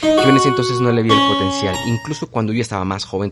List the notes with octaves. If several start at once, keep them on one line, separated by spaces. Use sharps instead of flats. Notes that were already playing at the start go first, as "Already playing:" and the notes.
D#4
F#4
C#4
A#5